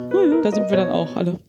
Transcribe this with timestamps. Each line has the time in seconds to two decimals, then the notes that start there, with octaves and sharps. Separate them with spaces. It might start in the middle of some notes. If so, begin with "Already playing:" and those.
Already playing: B2
0.11 B4
0.32 A#4
0.52 D#5
0.73 B2 C#5